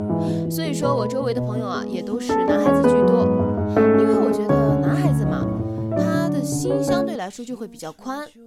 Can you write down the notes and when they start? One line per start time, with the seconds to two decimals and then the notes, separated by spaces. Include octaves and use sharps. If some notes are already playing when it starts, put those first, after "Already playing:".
Already playing: G#2
0.10 E3
0.27 E3
0.45 E3
0.65 G#3
0.82 B2 B4 B5
1.01 A3
1.20 B2
1.37 B2
1.56 B3
1.74 G#3
1.92 B3
2.11 B3
2.29 C#4 A4 A5
2.48 G#3 D4 D5
2.66 E2 C#4 C#5
2.84 G#3 B3 B4
3.02 F#3
3.21 G#2
3.39 G#2
3.57 G#2
3.76 A3 C#4 A4
3.94 C#4
4.13 G#3
4.31 G#3
4.49 D2 C#4 C#5
4.68 D3
4.86 D3
5.05 D2
5.23 B1
5.41 A2
5.59 A2
5.78 A2
5.91 E5
5.96 F#3 D4 D5
6.14 D3
6.34 C#4
6.52 D3
6.65 B4
6.70 C#4 C#5
6.87 A3 C#4 C#5